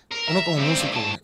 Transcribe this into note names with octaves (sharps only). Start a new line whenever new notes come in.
A#4
E5
G2 C4
G2 A3
A2 A5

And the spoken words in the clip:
Uno como músico, güey.